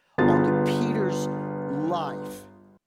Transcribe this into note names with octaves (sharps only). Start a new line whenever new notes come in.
G1 B3 F4 G#4 A6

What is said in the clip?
onto Peter's life